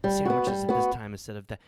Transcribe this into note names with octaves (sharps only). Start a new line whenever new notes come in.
G3
B3 F#4
G3
B3 F#4